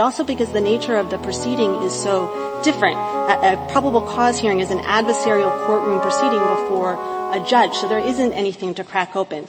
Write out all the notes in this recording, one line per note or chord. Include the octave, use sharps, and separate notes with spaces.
E2
B2
D4
A3
E2
B2
D4
A3
B2
G#3
G#4
C#4
B2
G#3
G#4
C#4
E2
C#3
E2
G#3
E2
C#3
E2
G#3
G#3
C#4
D5
G#4
G#3
C#4
D5
G#4
G#3
B3
G#3
F#4
G#3
B3
G#3
F#4
D2
D3